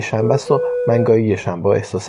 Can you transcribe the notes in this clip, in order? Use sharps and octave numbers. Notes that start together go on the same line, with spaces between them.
A4
B4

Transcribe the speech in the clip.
شنبه است و من گاهی یه شنبه احساس